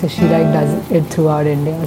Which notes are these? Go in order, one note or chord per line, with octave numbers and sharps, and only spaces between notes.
G3 A3